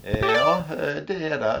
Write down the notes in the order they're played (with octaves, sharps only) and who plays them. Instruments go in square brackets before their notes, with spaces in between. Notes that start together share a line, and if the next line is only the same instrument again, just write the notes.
[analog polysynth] G4
A4
D5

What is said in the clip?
Eh, ja, eh, det er det.